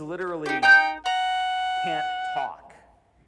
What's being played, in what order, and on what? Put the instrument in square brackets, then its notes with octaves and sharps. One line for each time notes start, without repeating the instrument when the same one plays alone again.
[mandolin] D#4 G4
[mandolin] D#4 A#5 G6 [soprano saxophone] G5
[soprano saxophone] F#5 [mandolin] A#5